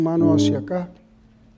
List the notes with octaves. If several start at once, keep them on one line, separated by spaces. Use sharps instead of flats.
G#2 G#3 D4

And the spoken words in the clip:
mano hacia acá,